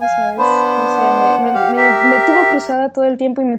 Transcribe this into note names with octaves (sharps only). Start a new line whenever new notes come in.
F5 G#5
B3 D4 C5 B5
F#5
G4 F5
G4 A#4 E5 B6